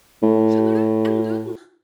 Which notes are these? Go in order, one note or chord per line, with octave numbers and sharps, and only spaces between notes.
A2